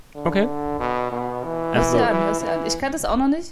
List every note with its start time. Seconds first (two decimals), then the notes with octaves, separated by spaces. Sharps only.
0.15 D3
0.79 B2
1.12 B2
1.44 E3
1.76 E3
2.09 E3
2.41 E3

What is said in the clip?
Okay. Hörst Also, dir an, hörst dir an. Ich kannte es auch noch nicht.